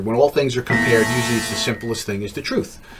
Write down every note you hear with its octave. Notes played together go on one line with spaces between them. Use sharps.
E2 A#2 E3 A3 A#6 B6